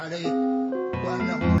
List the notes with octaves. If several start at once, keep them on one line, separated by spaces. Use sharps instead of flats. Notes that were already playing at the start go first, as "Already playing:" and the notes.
C4 G#4 F5
F#4 C5
B2
A3 F6 C7
F2 G#2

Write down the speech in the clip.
عليه وأنه